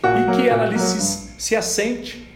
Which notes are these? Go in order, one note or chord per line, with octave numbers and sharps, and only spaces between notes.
A#2 F#4
F#3 A#3
A#2
F#3 A#3
G2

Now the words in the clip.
e que ela ali se, se assente